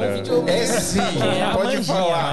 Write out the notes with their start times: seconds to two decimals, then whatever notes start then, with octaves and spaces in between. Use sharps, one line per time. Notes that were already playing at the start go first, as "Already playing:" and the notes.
Already playing: F#3 C4
0.29 C#3 F3 C4 D#4 A#4
1.16 D#3 G#3 C#4 F#4 A#4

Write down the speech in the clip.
um. É sim, É pode magia, falar.